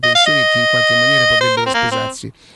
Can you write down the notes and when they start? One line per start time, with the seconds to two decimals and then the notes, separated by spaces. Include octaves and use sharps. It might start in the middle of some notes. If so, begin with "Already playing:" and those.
0.03 D#5
0.15 F5
0.27 D#5
1.41 C5
1.57 A#4
1.66 C4
1.74 A#3
1.92 C4